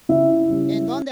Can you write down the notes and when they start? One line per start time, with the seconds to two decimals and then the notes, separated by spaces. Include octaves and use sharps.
0.09 C#3 E4 E5
0.49 G3 C#4